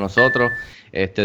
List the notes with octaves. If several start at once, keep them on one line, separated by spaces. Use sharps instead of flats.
A6